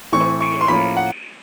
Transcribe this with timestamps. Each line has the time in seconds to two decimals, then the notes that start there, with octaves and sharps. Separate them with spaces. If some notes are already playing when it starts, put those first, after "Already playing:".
0.12 A2 E3 A3 C4 C#6
0.40 C#6
0.61 C6
0.68 A2 F3 A#3 C#4 B5
0.97 F#5